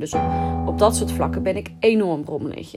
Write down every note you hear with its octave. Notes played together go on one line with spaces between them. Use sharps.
E2 G5